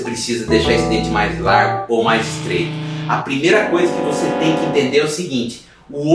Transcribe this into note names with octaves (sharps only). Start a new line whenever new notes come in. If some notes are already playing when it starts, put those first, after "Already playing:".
A5
D#2 E4 G#4
B1 E3 B3 A4 D5
A#2 G4 D5
D#3 A4
G2 F3 B3 C#4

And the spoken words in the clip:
precisa deixar esse dente mais largo ou mais estreito. A primeira coisa que você tem que entender é o seguinte: o